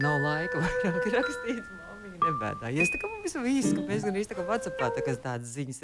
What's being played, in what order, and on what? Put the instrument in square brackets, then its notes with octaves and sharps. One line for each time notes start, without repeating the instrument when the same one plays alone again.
[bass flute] B4 [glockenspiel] A6
[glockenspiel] F6
[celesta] D6
D#7
[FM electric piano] D3 E3 G3 G#3 A#3 D4
D4
B2 D3
F#5
[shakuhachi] C5
[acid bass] A#4